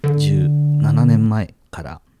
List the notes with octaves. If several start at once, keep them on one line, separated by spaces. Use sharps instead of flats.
D3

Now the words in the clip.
17年前から